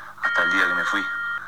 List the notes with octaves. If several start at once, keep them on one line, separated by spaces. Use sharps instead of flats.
F6 A#6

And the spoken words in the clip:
hasta el día que me fui.